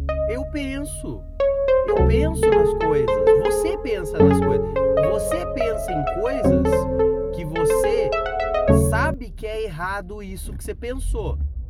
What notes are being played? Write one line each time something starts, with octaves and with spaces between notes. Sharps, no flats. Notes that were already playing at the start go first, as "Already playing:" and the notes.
Already playing: C#2 C#3
D#5
C#5
C5
G#4
C#2 C3 F#3 A3 A4
A4
G#4
A4
C5
A4
G#4
F#2 C#3 F#3 C#4 A4
G#4
A4
C5
D#5
C#5
D#5
E5
F#5
E5
D#5
D#2 C#3 F#3 C4 C#5
A4
C5
A4
A4
C5
G#4
E5
F#5
E5
D#5
D#2 C#3 F#3 A3 C#5